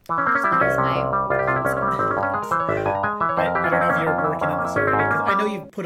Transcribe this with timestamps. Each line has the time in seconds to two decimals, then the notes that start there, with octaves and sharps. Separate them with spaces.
0.09 E3
0.18 C#4
0.26 A#3 C4
0.35 C#4
0.44 G3 E4
0.52 C4
0.61 C2 C#4
0.78 C3
0.96 C2
1.13 G3
1.30 C2 F4
1.39 G4
1.47 C3 F4
1.56 E4
1.65 C2 C#4
1.77 C#4
1.82 G3
1.88 C4
1.99 G#1 C4
2.11 C#4
2.17 G2
2.23 C#4
2.34 G#3 G#4
2.42 A#4
2.51 E3 C5
2.60 C#5
2.69 G#1 E5
2.77 G5
2.86 G2 G#5
2.95 A#5
3.03 G#3 G#5
3.20 E3 E5
3.29 C#5
3.37 F2 C5
3.46 A#4
3.55 E3 G4
3.64 F4
3.72 F2 C#4
3.81 C4
3.89 A#3 C#4
3.98 E4
4.07 F2 F4
4.18 C#4
4.24 E3 E4
4.41 F2 C#4
4.53 C#4
4.59 A#3
4.65 E4
4.76 G#1 C#4
4.87 C4
4.93 G#2
4.99 C#4
5.11 A#3
5.28 G3